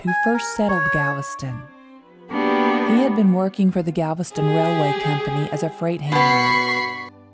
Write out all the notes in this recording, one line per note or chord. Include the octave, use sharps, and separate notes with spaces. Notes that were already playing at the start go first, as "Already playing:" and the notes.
G#5
A#4
C#5
A#3 B3 D4 F#4 G4
G4 G#4
B2 B3 B5 C#6 C7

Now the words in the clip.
who first settled Galveston. He had been working for the Galveston Railway Company as a freight handler.